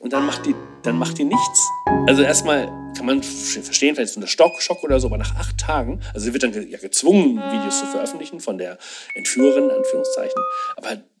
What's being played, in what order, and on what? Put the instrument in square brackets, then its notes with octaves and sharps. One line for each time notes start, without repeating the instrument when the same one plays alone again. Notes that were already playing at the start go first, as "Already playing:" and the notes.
[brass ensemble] A#1 [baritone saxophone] B2
[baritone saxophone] C#2
[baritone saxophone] F#2 [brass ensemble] E3
[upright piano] G5 B5
[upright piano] C#2 F#3 G#3 [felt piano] G#5
[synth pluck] D#7
G1
[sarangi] C#4
[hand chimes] C#7
C5
D#6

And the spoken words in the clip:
Und dann macht die, dann macht die nichts. Also erstmal kann man verstehen, vielleicht so eine Stock, Schock oder so, aber nach acht Tagen, also sie wird dann ja gezwungen, Videos zu veröffentlichen von der Entführerin, in Anführungszeichen. Aber